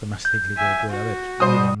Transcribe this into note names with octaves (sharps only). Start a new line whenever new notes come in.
G6
E5 G#5
F#4
B2 G3 C5 D#6